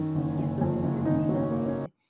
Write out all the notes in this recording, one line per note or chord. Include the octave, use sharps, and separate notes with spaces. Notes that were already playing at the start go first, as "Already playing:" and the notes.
Already playing: F#2 D#3 C#4
F#1
F#1
F2
F#1
G#1 D#4
F#3
C#4
A#3
C#4